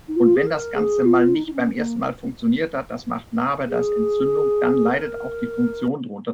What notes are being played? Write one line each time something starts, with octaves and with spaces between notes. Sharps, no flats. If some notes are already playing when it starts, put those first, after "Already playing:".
D#4
F4
G#4
A#4
G#4
F4
D#4
D#4
C#4
A#3
G#4
A#4